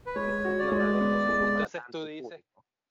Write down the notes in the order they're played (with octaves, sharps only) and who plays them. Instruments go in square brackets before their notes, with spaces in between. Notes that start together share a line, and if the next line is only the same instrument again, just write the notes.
[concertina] B4
[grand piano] G#3 [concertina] C#5
[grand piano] F#4
[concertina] D5
[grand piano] G#3 [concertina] C#5
[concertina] D5
[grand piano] B3
G#3